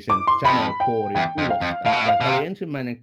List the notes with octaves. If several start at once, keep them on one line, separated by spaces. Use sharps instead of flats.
D6
C6
F2 B5
G5
E2 G5
F2
F5
F2
A2 F5
B2
A2
F5
B2
C3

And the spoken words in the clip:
sen Channel 4 ulos tästä. Ja tämä oli ensimmäinen